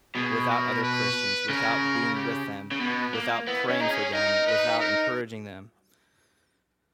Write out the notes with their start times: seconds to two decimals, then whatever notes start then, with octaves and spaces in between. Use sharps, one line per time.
0.16 B2 G#4
0.50 A#4
0.82 B4
1.49 C#3 A#4
2.15 G4
2.71 C#3
2.81 B2 B3
3.14 A#3
3.47 B3 E4
3.69 C#4
3.80 D#4 G#4
3.91 C#4
4.13 D#4 A#4
4.46 B4
4.79 A#4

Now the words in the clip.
without other Christians, without being with them, without praying for them, without encouraging them.